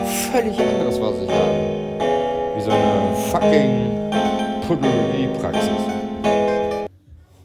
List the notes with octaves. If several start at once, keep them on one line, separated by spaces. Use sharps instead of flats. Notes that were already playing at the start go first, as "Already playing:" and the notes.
Already playing: A#2 G3 A#3
B2 F#3 A3 F#5
F#2 D#3 G#3 B3
E2 C#3 E3
A2 E3 G#3 C4 F#5
G#2 D#3 G#3
G#2 F3 A3 C4 G5
F#5
G5
C#2 C3 D#3 F#3
G#2 F3 A3 C4 G5
F#5
G#2 E3 G#3 B3 C#5
C5
D5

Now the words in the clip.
völlig anderes, was ich habe. Wie so eine fucking Podologie-Praxis.